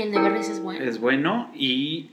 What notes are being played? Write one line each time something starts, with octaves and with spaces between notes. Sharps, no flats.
E4 G#4 A#4 C#5 D5 G5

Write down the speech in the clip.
el de berries es bueno. es bueno y